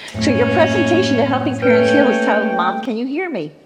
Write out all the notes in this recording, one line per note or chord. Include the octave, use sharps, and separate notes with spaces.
F#2 A2 A#3 C#4
A3 A#3 C#4 B4 G5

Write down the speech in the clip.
So, your presentation to Helping Parents Heal is titled Mom, Can You Hear Me?